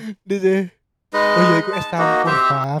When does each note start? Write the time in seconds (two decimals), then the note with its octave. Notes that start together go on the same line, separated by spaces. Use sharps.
1.13 G#3 D#4 B4 D#5
1.73 A5
1.98 A#3 D#4 F#4
2.27 C4 G4 C5 E5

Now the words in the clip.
Dise. Oh iya iku es campur fuck.